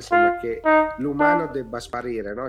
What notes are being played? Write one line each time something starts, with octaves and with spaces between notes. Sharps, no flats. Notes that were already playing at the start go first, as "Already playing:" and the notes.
F4
D#4
D4